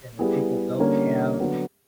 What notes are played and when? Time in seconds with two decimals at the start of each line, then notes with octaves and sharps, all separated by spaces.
0.19 G3 B3 E4 G#4
0.79 D3 G3 A#3 C#4
1.40 D3 F#3 B3